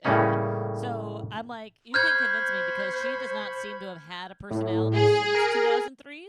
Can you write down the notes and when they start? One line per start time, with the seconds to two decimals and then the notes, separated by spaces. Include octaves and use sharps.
0.05 A2 C#3 G3 A#3 C#4 D#4
1.94 C5 B5 C#6 F6 G6 G#6
4.51 A2
4.96 G#4
5.35 A#4